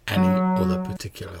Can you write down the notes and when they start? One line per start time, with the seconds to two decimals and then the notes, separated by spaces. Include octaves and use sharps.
0.16 F#3